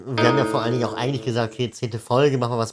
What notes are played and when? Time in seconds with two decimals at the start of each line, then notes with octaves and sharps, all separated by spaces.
0.18 A2 D#4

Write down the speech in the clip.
wir haben ja vor allen Dingen auch eigentlich gesagt, okay, zehnte Folge, machen wir was